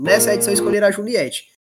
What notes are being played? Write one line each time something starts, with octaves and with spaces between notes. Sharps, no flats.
A#2 G#3 A#3 F4 A#4
A#2 G#3 F4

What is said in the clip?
Nessa edição escolheram a Juliette.